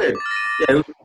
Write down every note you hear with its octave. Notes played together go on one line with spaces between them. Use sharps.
D6
A6
F6
A#6
D#7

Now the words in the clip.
ele. E aí,